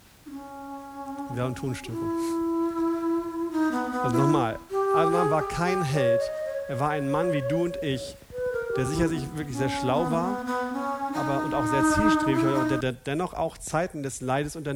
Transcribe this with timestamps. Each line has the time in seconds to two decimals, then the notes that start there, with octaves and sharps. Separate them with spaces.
0.26 D#4
0.31 C#4
1.84 G4
1.91 E4
3.52 D#4
3.71 B3
3.91 B3
4.11 E4
4.71 G4
5.12 G#4
5.38 G4
5.65 G4
5.92 C#5
6.19 D#5
6.45 C#5
8.32 B4
8.52 A#4
8.72 G4
8.93 E4
9.12 B3
9.53 C#4
9.92 B3
10.10 A#3
10.19 B3
10.46 B3
10.73 C#4
11.13 D#4
12.33 E4
12.53 D#4